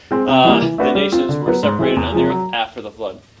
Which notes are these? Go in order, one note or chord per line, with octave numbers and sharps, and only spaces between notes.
G#3 C4
C3
E3 G3 A#3
E3
A3 D4 F#4 B4
G3
C4 F4
D3
F#3 B3
G#2
E3 G#3 C4
E2
C3 F3 G#3
F#3